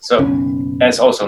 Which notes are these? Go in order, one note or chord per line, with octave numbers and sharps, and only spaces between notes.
F#1 B1 C#4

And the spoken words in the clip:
So it's also